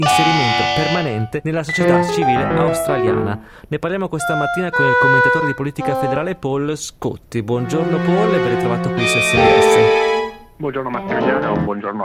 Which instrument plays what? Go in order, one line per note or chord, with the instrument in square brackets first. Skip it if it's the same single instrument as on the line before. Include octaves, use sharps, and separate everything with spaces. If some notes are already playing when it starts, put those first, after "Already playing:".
[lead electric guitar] D5 G#5 [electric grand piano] F#5 D6
[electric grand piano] B6
F3
A5
G#4
G5
G#1
E3
E5
F#4
A2
[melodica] F5
B4
C4
[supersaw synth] F3 F#4
[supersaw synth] A3 [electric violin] D#5 D6
[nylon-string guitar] A#3 G4 [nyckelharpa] A4 [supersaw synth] G#5 B5
[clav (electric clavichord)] G3
G3 A3 A#3 D#4
G#3 C4 D4 D#4 A4 A#4
D#3 F3 G#3 D4
E2